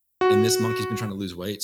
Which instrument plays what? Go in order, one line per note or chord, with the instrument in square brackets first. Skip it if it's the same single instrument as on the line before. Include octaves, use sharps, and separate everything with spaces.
[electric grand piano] F#4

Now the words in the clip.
and this monkey's been trying to lose weight.